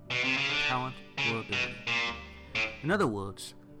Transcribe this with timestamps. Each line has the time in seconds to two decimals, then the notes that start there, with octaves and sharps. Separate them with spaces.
0.11 B2
0.24 C3
0.37 C#3
0.49 D3
1.18 C#3
1.53 B2
1.87 A#2
2.55 A2